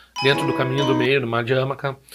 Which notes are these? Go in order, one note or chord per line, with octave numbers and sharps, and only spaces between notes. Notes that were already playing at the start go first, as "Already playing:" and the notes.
G#5 B5
E4 B4 C#5
D#4 B5 C6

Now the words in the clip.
dentro do caminho do meio, no Madhyamaka,